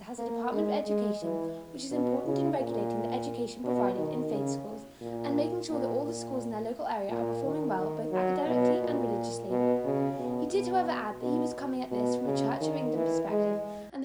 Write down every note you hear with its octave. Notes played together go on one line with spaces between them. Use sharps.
A#3
G#3
G#3
E3
B2
C#3
A#2
B2
D#3
C#3
A#2
A#2
A#2
A#2
D#3
D#3
F#3
B2
A#2
B2
C#3
B2
B2
B2
B2
C#3
D#3
E3
G#3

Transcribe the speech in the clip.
has a Department of Education, which is important in regulating the education provided in faith schools and making sure that all the schools in their local area are performing well both academically and religiously. He did, however, add that he was coming at this from a Church of England perspective and